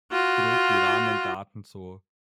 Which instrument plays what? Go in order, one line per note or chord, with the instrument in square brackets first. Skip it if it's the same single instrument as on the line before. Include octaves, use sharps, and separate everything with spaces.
[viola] F4 F#4